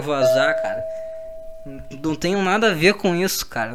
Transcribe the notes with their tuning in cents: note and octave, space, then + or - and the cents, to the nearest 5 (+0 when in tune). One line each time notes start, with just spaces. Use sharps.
E5 -35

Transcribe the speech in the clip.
vazar, cara. Não, tem nada a ver com isso, cara.